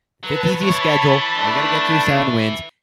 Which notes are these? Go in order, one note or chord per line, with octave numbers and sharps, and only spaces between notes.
F#3 B4 A5
E3 E4 C#5 A5 B5
A3 D4